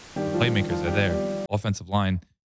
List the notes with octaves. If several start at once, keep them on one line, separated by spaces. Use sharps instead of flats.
G2 D#3 G3 G4
F3 F4
F3 F4
G3 G4
G3 G4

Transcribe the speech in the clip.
The playmakers are there. Offensive line,